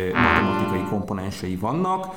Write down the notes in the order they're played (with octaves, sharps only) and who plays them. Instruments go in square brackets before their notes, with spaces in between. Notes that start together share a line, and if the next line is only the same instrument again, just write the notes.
[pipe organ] E2 [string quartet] A2 G3 D4 F4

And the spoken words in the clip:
matematikai komponensei vannak.